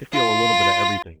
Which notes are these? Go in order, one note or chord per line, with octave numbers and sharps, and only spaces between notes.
F4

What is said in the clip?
to feel a little bit of everything